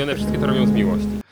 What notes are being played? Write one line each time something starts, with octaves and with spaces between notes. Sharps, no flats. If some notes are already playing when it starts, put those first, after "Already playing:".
D2 B2 G#3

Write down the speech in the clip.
one wszystkie to robią z miłości.